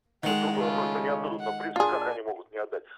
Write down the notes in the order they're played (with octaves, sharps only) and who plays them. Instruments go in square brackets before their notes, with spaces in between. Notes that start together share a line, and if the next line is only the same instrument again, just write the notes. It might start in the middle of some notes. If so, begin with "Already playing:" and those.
[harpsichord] D#3 G#3 [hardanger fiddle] F#5
[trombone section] C#3 [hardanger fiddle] A3 F4
[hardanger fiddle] F#5
[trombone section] A#2 D4 [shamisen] F4 G#4 [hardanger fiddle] G#5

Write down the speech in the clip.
Ну, это другой вопрос, что не отдадут. Но, в принципе, как они могут не отдать?